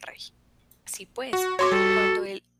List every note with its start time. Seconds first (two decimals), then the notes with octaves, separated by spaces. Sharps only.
1.33 F#4
1.59 F#4 C#5 C6 D6
1.72 G3 A4